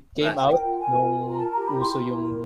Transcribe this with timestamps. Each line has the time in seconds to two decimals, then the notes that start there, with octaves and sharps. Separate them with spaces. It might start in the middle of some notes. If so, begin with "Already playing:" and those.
0.23 F4 G#5
0.32 G5
0.40 A#4 F#5
0.49 G5
0.61 F4
0.80 A#4 G#5
0.99 F4
1.18 F4
1.28 A#5
1.37 A#4 A5
1.53 A#5
1.56 G4
1.67 B5
1.76 E4 C6
1.95 E4
2.14 A#4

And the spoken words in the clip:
it came classic. out nung uso yung